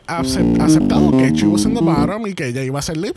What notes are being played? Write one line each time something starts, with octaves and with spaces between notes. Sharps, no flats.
C3
A#1
D#3
G1
D2
C3
D#2
G#2
G#1
E3
A#1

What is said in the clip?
acep- aceptado que she was in the bottom y que ella iba a hacer lip